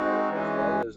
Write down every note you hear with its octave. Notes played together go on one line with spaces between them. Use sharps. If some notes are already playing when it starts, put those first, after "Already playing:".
Already playing: G#3 C4 D#4 F#4
E3 G#3 C#4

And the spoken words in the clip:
there, as well as